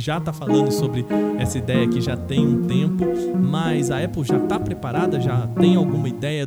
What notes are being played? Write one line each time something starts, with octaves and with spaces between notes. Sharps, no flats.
D#3
G#3 D#4 G#4
D#3
G#3 D#4 G#4
F2
F3 A#3
F2
F3 A#3
F#3
B3 F4
F#3
B3 F4
G#2
F3 G#3 D#4 F#4
G#2
F3 G#3 D#4 F#4
A#2
F#3 D4 F4
A#2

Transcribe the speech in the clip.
já tá falando sobre essa ideia aqui já tem um tempo, mas a Apple já tá preparada, já tem alguma ideia